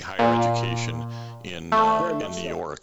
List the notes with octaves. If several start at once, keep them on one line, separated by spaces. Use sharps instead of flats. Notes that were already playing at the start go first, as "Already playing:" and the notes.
A#2
A3